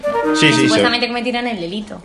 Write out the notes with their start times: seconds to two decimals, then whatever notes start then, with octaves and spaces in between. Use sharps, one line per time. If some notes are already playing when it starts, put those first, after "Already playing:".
0.03 D5
0.13 A#4
0.24 D#4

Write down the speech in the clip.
Sí, que sí, supuestamente cometieron el delito.